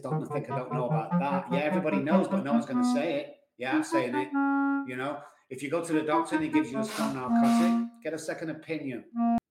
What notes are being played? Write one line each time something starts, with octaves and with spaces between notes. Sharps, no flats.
D#3
D3
C#3
D3
D#3
F3
F#3
F3
F#3
G3
G3
G3
A#3
B3
D#4
E4
D4
C#4
D#4
E4
D#4
D#4
A3
A3
A#3
A#3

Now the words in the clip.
Don't think I don't know about that. Yeah, everybody knows, but no one's going to say it. Yeah, I'm saying it. You know, if you go to the doctor and he gives you a strong narcotic, get a second opinion.